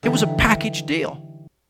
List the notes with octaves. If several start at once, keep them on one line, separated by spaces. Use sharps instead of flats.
D3 E3 G3 D#4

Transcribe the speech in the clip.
It was a package deal.